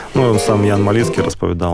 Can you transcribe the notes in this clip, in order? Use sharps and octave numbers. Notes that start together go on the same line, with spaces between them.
G3 E4 F4 A#4
G#4 A#4 C#5 D5 F5 F#5
G3 A#3 C4 D#4 G4 A4
B3 C#4 D#4 G4 A#4
D#3 E3 C4 F4 G4
C#3 E3 B3 C#4 E4 A#4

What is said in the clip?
ну он сам ян маліцкі распавядал